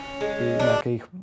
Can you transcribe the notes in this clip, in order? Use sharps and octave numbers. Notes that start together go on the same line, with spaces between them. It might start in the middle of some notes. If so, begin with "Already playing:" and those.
Already playing: C#4
G#3
B2 D4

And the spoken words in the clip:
i nějakých